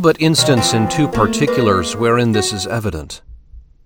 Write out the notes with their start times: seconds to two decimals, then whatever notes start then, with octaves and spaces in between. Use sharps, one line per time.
0.38 B2 D#3 F#3
0.57 E3 F3 C4
1.13 A3 A#3
1.47 G#3 A#3 B4
2.34 F#4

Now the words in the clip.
but instance in two particulars wherein this is evident.